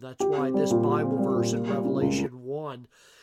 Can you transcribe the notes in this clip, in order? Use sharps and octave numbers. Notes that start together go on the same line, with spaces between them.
G4
C4
G3
A#2
G4
C4
G3
A#2
A#3
G3
C#3
C#2